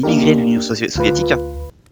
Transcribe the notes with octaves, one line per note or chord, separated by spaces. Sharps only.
A#3 D4 D#4 G4 A#4
D2 F4 B4